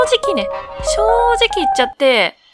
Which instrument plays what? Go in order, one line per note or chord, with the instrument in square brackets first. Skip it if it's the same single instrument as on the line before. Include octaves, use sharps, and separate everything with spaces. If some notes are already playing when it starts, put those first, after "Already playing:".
Already playing: [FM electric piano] D#5
C#5
D#5
E5
F#5
G5
G#5
G5
G5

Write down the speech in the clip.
直ね正直言っちゃって